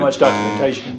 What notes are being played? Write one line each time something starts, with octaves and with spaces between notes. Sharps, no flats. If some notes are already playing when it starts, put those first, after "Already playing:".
G#2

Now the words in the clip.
Not much documentation.